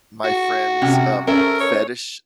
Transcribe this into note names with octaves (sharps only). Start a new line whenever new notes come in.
F#4
C3 C#4 G5
C#4 A4 A#4 E5
C#5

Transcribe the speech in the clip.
my friend's um fetish